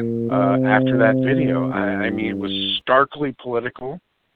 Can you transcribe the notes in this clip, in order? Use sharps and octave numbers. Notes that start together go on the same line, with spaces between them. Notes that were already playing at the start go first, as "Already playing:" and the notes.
Already playing: A#2
C3
G2
G2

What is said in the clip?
uh, after that video. I, I mean, it was starkly political